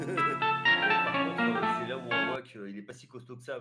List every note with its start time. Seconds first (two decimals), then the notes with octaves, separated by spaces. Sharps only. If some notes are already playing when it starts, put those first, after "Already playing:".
Already playing: C#3 F3 A#3
0.17 E4 E5
0.42 A4 A5
0.65 F2 D3 F3 C#4 E4 A#4 A#5
0.82 G5
0.90 A4 A5
1.07 D5
1.14 C#4 C#5
1.38 A#3 A#4
1.55 G4
1.63 A3 A4
2.11 F3 A3 C#4 C#5